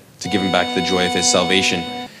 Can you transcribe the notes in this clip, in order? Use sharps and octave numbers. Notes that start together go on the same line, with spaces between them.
B3 F#5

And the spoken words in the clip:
to give him back the joy of his salvation.